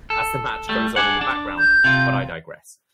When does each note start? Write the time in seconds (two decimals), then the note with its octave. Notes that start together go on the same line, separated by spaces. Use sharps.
0.10 A4
0.69 G3 A3
0.96 D4 G#4 F#5 D6
1.21 D4
1.58 G6
1.84 C3 F4